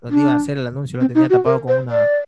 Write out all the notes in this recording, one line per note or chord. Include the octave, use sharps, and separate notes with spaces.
D4
C4
D#4
F#4
A#4
C5
D5